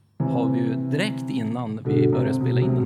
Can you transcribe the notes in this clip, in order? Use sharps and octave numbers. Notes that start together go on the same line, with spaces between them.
C3 E3
B2 D3
C3
B2
C3
B2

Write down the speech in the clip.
har vi ju direkt innan vi började spela in den